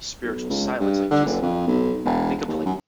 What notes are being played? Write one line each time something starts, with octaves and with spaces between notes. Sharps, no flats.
B1
C#2
G2
D3
F#1
F2
B1
E1
D#2
F#2